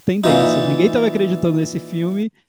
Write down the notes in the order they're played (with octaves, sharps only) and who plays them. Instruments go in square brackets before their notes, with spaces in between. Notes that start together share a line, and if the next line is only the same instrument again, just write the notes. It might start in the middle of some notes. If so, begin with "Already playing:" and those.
[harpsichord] A#2 E3 D#4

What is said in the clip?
tendências. Ninguém estava acreditando nesse filme,